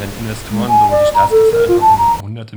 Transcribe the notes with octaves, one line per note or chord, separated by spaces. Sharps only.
G#3
G#5
D5
A#5
A4
A#4
F4
A5
A#5